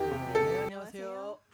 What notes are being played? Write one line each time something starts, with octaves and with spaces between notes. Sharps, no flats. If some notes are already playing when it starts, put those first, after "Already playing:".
Already playing: E2 G4
C3
A4